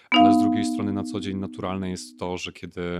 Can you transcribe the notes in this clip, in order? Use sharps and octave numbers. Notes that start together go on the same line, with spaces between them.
B3 D#4 F5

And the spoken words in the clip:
ale z drugiej strony na co dzień naturalne jest to, że kiedy